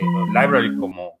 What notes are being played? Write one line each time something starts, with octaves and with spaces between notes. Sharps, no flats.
F3 B5
G#3
C#4